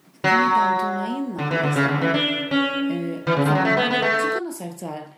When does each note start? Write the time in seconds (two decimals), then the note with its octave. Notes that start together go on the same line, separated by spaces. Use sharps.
0.24 F#3
1.39 D3
1.51 E3
1.63 D3
1.76 C#3
1.88 D3
2.01 E3
2.14 D4
2.51 C#4
3.27 E3
3.37 C#3
3.46 D3
3.55 F#3
3.65 A3
3.77 B3
3.91 B3
4.02 A3